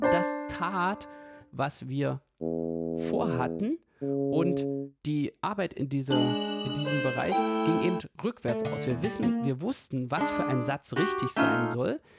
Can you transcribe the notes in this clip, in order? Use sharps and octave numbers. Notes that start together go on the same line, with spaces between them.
D4 C5 A5
E2
C#3
G#3 D4 F#7
C5
A3 E4 G5
A3
D3
E2
G3
A#3
G#3 D4
F#4 G4
A3 C#4 D#4 F4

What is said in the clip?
das tat, was wir vorhatten und die Arbeit in dieser in diesem Bereich ging eben rückwärts aus. Wir wissen, wir wussten, was für ein Satz richtig sein soll,